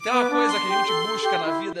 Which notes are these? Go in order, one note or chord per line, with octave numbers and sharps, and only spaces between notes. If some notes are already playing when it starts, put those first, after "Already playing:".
Already playing: D6
B3
D4
C6
G4
A4
A4
G4
E4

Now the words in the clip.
tem uma coisa que a gente busca na vida